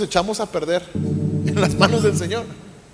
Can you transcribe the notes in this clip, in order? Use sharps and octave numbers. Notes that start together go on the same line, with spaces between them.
G2 D3 D#3 F#3 A3